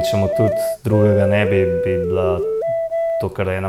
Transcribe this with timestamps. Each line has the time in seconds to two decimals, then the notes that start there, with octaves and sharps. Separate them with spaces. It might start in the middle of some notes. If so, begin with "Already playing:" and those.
Already playing: E5
0.26 D5
0.33 E5
0.48 D5
0.52 E5
0.91 C5
1.43 A4
1.47 B4
2.04 A4
2.24 G4
2.37 G4
2.43 A4
2.62 E5
2.90 E5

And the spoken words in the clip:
če mu tudi drugega ne bi, bi bila to kar ena